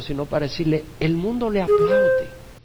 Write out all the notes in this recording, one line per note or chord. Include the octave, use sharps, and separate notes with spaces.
G#4
G#4
C5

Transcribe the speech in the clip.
sino para decirle, el mundo le aplaude.